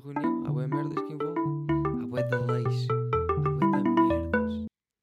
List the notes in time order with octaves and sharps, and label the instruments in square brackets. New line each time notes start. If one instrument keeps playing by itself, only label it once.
[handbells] D4
[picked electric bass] B3 [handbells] E4
[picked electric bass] D3
[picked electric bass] D4 [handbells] E4
[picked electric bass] D4 [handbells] G4
[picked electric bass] D4 [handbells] A4
[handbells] E4
[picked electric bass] D3
[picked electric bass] D2 [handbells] E4
[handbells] G4
[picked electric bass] B3
[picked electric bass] B2 [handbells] D5
[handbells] B4
[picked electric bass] B2
[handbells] A4
[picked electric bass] B2 [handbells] G4
[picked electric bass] B2 [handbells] A4
[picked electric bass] E2 [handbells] A4
[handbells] G4
[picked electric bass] D3
[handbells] G4
[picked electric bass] G3 [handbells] E4
[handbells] D4
[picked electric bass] B3 [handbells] E4
[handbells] E4
[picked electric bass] E2 [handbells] D5
[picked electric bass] A3 [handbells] B4